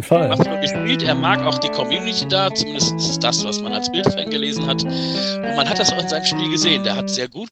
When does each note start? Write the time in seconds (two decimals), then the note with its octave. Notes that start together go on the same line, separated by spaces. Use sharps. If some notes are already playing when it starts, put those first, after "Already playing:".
0.16 C4
0.45 G3
0.75 E3
1.04 C3
1.34 D4
1.63 A3
1.92 F#3
2.21 C#3
2.50 A3
2.80 E3
3.09 C#4
3.38 G#3
3.68 B3
3.97 G3
4.27 A3
4.56 E3
4.85 C4
5.15 G3
5.44 A#3
5.73 F#3
6.02 F#3
6.32 D#3
6.62 G3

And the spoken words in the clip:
er Fall. hat Buffalo gespielt, er mag auch die Community da, zumindest ist es das, was man als Bildfan gelesen hat. Und man hat das auch in seinem Spiel gesehen. Der hat sehr gut